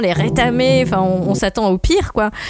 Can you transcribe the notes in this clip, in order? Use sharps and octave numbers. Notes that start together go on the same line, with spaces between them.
D#2 C#3 E3 G3
E2 B2 F#3 B3
C#3 F#3 B3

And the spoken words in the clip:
les rétamer, enfin on, on s'attend au pire quoi.